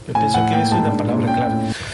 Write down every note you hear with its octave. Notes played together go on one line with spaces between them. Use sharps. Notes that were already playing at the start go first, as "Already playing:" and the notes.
A2 G#5
A2 F#5
A#3 G5
G#2 A5
D4
A#2
C#4 G5
A2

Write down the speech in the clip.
Yo pienso que eso es la palabra clave.